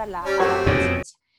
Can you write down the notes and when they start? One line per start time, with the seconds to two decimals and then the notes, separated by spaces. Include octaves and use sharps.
0.25 G3 C#4 G4 D5
0.40 F#2 A3 C4 C#5
0.66 F2 B2 C#4